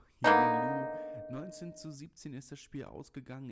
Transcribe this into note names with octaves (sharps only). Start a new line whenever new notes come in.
D3 A#3 B3 D#4